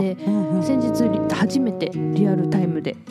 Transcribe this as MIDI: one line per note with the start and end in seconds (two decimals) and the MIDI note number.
0.21 1.33 63
0.59 1.62 33
1.37 1.93 54
1.94 2.83 51
1.94 2.82 66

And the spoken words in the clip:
でうんうん。先日リ初めてリアルタイムで。